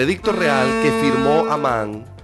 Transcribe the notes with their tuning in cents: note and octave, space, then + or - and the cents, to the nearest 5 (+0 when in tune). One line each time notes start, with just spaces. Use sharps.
A3 +40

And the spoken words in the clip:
edicto real que firmó Amán,